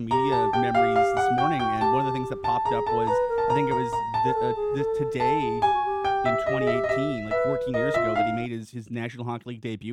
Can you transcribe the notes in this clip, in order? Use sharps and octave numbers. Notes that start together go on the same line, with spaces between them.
G4 A#5
A5
G4 G5
G4 F5
F5
F#5
F#4 G5
F#4 G5
G4 A5
G4
A5
G#4 A#5
A4 A5
B4 A#5
A#4
A5
A#5
A#5
A#5
A5
A#4
A4
G#4
A4
A4 A5
G#4
G4 G#5
F#4
G4
G5
E5
G4 D#5
G#4
G4 E5
D#5
G4 E5
B4 E5
A#4 D#5
F4 E5
D#4 F5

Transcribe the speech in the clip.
media memories this morning, and one of the things that popped up was I think it was the, uh, the today in 2018, like 14 years ago, that he made his his National Hockey League debut